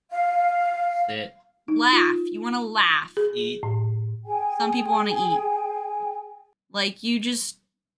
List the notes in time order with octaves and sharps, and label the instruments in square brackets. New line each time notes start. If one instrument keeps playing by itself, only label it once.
[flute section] F5
[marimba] D#4
F4
G#4
A2
[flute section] G#4 G5 G#5